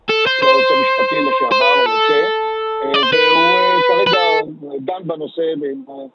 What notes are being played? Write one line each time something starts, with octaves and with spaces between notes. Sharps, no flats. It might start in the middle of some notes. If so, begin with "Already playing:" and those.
A4
C5
C5
C5
B4
A4
D5
C5
B4
B4
A4